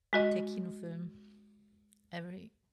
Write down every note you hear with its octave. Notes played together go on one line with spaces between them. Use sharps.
G#3 F#4 D#5